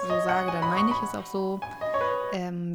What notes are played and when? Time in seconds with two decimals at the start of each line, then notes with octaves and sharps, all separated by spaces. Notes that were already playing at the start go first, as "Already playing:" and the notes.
Already playing: C#5
0.10 D#5
0.29 F#5
0.48 G#5
0.62 B5
0.77 C#6
0.91 B5
1.62 G#5
1.81 D#5
1.94 C#5
2.01 B4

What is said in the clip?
so sage, dann meine ich es auch so. Ähm,